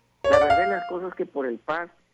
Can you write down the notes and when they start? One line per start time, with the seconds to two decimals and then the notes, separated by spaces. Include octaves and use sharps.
0.24 C#5
0.33 D5
0.41 F#5
0.50 F5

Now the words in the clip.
La verdad de las cosas es que por el PAS